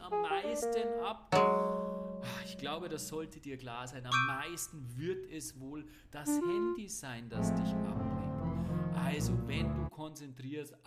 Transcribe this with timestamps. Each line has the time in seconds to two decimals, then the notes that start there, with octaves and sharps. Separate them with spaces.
0.12 G#4
0.30 G4
0.43 D4
0.62 A#3
1.32 F#3 G#3
4.12 C#6 D6 E6 G6 D7 D#7
6.27 D4
6.41 F4
7.34 A1 F3 G#3 A3 C4
7.95 F#1 A2 D3 C4
8.36 F1 E3
8.68 D#3 F3
9.15 B1 A#2 F#3
9.49 D2 E3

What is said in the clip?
am meisten ab? Ah, ich glaube, das sollte dir klar sein. Am meisten wird es wohl das Handy sein, das dich ablenkt. Also, wenn du konzentriert